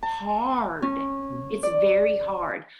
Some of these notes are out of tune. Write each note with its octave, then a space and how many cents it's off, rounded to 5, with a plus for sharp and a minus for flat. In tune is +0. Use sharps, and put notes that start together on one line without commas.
A5 +35
C#4 -20
D5 +10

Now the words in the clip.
hard. Mm-hmm. It's very hard,